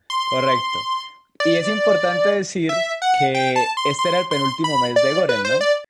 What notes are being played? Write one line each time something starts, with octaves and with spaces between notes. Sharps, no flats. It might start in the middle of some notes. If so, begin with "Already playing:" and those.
C6
D5
E5
F#5
G5
A5
C6
C6
C6
B5
D5
B4
C5
D5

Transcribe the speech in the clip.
Correcto. Y es importante decir que este era el penúltimo mes de Goren, ¿no?